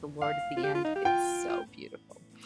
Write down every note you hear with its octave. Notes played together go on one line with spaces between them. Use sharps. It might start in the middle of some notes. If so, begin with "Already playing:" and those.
F5
F4
G4
F4
D#4
G4
F4 G5
F4